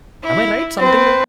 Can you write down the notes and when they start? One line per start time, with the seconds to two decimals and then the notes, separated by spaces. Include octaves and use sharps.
0.23 E4
0.78 C4 B4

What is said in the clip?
Am I right something